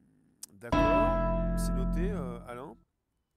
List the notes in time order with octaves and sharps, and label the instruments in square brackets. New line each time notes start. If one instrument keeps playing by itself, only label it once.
[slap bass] F1 F2 D4 [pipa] E4